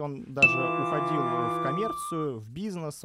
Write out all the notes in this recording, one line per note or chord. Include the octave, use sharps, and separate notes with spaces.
E3 F4 D6 E7